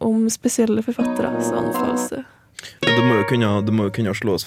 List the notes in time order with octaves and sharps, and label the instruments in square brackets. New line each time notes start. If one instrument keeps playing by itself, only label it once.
[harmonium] F#3 D#4 C#5 [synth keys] B3 D#5
[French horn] A#2
[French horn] B3 [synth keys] F5 C6 E6
[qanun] A#4 C#5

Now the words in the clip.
om spesielle forfattere, så anbefales det. Det må jo kunne, det må jo kunne slås